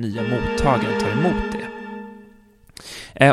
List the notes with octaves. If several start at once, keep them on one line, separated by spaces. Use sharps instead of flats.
G#3 A#3 A#4 A5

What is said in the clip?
nya mottagaren tar emot det. Eh,